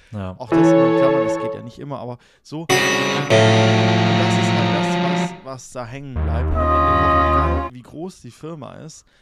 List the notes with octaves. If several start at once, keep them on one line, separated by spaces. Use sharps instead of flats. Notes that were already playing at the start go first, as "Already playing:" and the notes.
E3 A4 C#5
C2 C#3 F#4
A2 F3 F#3
D#2
C#4 F4 D#5